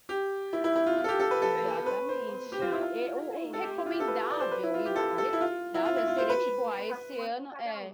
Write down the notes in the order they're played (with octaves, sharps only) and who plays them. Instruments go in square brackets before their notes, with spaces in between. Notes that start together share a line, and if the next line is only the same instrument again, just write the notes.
[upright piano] G4
E4
E4
E4
F4
F4
A4
G4
A4
B4
A4
B4
C5
G4
F4
E4
F4
A4
G4
E4
F4
G4
A4
B4
D5
C5
B4
E4
F4
G4
A4
A4
E4
F4
E4
F4
E4
F4
C5
B4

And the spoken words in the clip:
Exatamente. E o, o também, né? recomendável, e o recomendável seria tipo, né? ah, esse ano é.